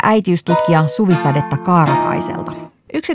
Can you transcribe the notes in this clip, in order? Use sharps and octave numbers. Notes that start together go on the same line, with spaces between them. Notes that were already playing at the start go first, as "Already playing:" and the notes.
B4 D#5 A#5
F3 A3 F4
E3 A#3 D#4 F4 C5 D#5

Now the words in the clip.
äitiystutkija Suvisadetta Kaarakaiselta. Yksi